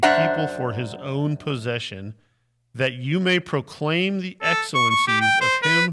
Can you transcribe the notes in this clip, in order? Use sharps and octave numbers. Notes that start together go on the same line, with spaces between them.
F#2 D4 C5 E5 F#5 A#5
A4
C#6
C#6
G4
G5
C5
B4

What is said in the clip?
people for his own possession, that you may proclaim the excellencies of him